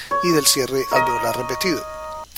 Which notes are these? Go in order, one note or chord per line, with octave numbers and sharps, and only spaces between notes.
C#5
A#4 D#5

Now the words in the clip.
y del cierre alveolar repetido.